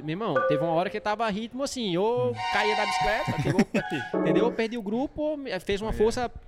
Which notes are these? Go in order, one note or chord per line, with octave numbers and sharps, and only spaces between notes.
C5 D6 F#6
F#5 G5 A#5 C6
F#5 G#5
F#3 D#4 E4 G#4 A4 C#5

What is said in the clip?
Meu irmão, teve uma hora que tava ritmo assim, ou caía da bicicleta, teve- entendeu? Ou perdi o grupo, ou fez uma força